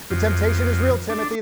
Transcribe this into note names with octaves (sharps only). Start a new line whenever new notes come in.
F2
D4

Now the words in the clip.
The temptation is real, Timothy.